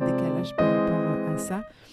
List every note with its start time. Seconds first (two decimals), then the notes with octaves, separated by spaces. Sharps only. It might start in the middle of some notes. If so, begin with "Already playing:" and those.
Already playing: C3 F3 G#3 C4 D5
0.58 E3 G#3 C4 D#5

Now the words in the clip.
décalage par rapport euh, à ça.